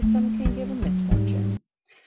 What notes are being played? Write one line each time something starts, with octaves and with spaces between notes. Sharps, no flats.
A3
G3
F#3
G#2 G3